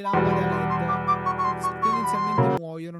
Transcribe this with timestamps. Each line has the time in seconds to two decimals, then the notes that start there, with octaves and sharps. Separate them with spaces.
0.04 B5
0.13 E2 B2 G3 C6
0.27 B5
0.32 C6
0.51 C6
0.69 C6
0.88 D6
1.07 D6
1.25 C#6
1.38 C#6
1.44 C6
1.63 C#6
1.82 C#6
1.93 C6
2.04 B5
2.14 C6
2.38 C#3 F#3 A#3